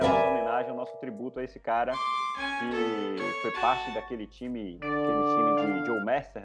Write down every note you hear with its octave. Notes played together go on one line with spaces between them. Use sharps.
A#4 B4 D5 E5 G5 G#5
C6 D6
C#4 G#5
B3 A4
C#5
F#4 A5
D3 D5
F5